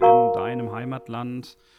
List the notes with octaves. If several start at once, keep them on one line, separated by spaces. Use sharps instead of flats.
F#4 A#4 F5 A#5 C#6